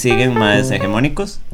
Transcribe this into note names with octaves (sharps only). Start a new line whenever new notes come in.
G4
A4
C3
C#5